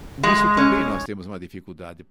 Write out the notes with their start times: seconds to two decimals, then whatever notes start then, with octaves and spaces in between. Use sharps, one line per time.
0.23 G#3
0.57 C#4